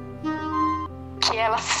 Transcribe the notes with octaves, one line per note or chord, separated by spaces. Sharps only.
D#4
C6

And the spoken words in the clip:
que ela